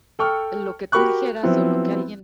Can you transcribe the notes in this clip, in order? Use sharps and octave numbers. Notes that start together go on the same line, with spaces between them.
A4 G5 C#6 F6
F#4 G4 A#4 B5 C#6 F#6
F3 F#3 B3 C4 E4